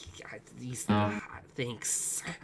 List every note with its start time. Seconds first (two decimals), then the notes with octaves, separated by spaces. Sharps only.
0.89 G#2